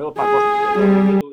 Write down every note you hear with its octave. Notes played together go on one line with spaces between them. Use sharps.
G#4
G3